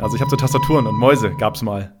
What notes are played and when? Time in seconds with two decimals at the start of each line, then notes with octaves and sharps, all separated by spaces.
0.02 D#2 C#3 B5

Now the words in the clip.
Also ich habe so Tastaturen und Mäuse gab es mal.